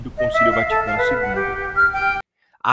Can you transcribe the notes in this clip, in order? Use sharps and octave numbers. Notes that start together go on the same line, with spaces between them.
D#5
E5
F5
A4
F5
B4
F#5
G4
F6
G5